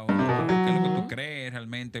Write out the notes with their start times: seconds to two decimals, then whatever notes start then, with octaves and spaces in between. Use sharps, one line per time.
0.09 G2
0.19 C3
0.29 B2
0.39 E3
0.49 F#3